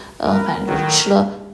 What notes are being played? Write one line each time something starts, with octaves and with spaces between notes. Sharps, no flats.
A#4 B4
A2 D#3 F#3